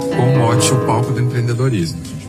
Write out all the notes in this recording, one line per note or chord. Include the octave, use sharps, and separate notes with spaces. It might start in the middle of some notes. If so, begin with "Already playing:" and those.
Already playing: C#4 B4
E3 G3
G#2
D#3 G#3 C4 E4
F#2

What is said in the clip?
com o mote o palco do empreendedorismo. A gente